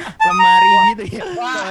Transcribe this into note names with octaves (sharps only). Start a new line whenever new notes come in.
A5
D#6
A#5